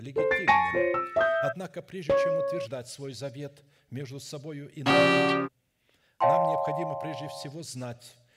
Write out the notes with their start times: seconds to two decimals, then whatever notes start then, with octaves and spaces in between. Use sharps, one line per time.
0.16 A4 C5
0.31 A6 C7 D7
0.48 G#5 A5 C#6 A#6 C#7 D#7
0.73 F4 C5 C#5
0.94 E6
1.16 E5 D#6 G6
2.10 C#5
4.86 A#2 C#3 F3 F#4 G4 D5
6.20 C#5 D#5 F5 G5 A5 C6